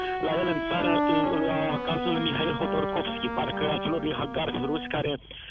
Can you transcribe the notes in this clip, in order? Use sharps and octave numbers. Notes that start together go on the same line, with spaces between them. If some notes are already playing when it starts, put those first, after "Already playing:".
Already playing: F#4
E4
D4
C#4
B3
A#3
G3
A#3
G3
A#3
B3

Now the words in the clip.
la el în țară, la cazul Mihail Hodorkovski, parcă acelor lui Hagar rus care